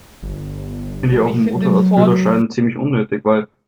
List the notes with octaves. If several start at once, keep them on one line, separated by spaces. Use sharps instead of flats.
G1
F#3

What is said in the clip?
finde ich auch ich einen Motorradführerschein ziemlich unnötig, weil